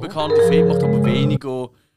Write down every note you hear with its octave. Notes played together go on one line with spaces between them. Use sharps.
G2 G#4
A#4
F3 G#4
C#3
G#3
C3